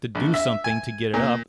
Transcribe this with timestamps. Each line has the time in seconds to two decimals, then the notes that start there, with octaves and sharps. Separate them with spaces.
0.15 A#1
0.34 E5
0.64 G#5
1.14 A#2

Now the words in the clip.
to do something to get it up.